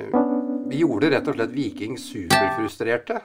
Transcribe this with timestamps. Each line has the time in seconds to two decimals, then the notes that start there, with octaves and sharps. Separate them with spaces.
0.14 B3 C#4 D4
2.30 G4 A5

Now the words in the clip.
Vi gjorde rett og slett Viking superfrustrerte.